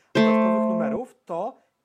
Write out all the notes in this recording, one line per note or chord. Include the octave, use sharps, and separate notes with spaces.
A3 C5